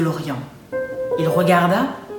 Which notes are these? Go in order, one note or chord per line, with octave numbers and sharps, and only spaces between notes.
C5
C5
B4
D5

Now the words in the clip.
l'Orient. Il regarda,